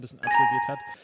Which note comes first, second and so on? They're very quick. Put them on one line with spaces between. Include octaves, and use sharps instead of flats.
G#6 G#5 A#6 A#5